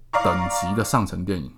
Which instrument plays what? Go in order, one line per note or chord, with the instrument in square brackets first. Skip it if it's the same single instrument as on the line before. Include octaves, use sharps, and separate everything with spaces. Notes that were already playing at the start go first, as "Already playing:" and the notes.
[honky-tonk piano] D5 F5 A#5 C#6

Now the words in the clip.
等级的上层电影。